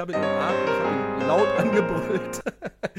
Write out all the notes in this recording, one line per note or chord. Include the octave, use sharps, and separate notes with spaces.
G2 G3 C4 D#5
C#5
C#5
G2 G3 C4 C5
A#4
G#2 G3 C4 G#4
G#2 G3 C4 C5
C#5
A#1 A#2 F3 G#3 C4 C5
A#4
A#1 A#2 F3 G#3 C4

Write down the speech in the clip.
habe ihn umarmt und ich habe ihn laut angebrüllt.